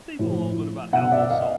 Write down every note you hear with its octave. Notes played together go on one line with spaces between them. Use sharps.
A2 F3
B2 E5 F#5
D5 E5
D#5 F5